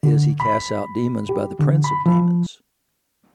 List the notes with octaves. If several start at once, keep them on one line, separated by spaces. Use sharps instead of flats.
D3
B5
G4
D3
B5
F3